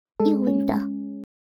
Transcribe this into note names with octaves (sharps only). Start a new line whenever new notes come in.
G#3 A4
C#4